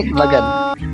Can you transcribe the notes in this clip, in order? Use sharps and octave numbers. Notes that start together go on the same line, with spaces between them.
C#4